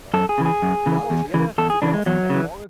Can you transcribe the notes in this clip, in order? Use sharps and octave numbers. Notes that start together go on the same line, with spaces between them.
F#2 A4
G#4
C#3 E3
G#4
F#2
C#3 E3
E2
C#3 E3
E2 A4
G#4
C#3 E3 D4
G#3
E2 F#3
C#3 E3